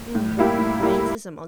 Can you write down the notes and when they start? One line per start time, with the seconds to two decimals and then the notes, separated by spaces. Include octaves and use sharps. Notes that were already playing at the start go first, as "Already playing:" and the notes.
0.15 A2
0.37 G3 A#3 E4 G4
0.59 A2
0.80 G3 A#3 E4 G4